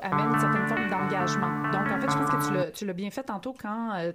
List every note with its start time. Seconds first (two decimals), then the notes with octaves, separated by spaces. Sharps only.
0.12 D3
0.34 A3
0.56 D4
0.77 F#4
0.99 D3
1.20 A3
1.42 D3
1.64 A3
1.86 C#4
2.08 D3
2.29 D3